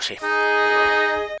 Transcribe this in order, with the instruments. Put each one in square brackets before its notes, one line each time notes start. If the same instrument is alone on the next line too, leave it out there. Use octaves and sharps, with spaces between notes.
[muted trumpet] D#4 [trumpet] G#4 [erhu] D#5